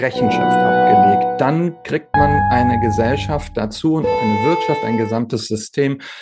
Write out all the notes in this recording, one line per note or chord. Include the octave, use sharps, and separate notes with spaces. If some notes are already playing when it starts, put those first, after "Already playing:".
B1 A#2 B4 F#5
D1 G2 G#5
A4 B4